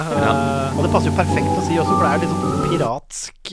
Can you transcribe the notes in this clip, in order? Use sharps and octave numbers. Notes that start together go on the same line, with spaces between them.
F#2 D3 G3 A#3 G#5
F#2 D3 G3 A#3 A5
G2 D#3 F#3 B3 G#5
G5
A5
G2 D#3 F#3 B3 D6
F2 D3 F#3 D#6
E6
D#6
E6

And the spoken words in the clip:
Ja. Og det passer jo perfekt å si også, for det er jo litt sånn piratsk